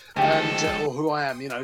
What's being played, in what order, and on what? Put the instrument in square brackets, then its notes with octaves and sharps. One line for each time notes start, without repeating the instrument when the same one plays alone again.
[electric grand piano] D2 [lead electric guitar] F3 G#3 [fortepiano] G4 G#5 [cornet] A4